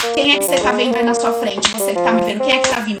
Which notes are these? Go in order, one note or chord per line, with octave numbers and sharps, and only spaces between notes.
A#3
G3
F3
G#3
C4
A#3
G3
F3
C4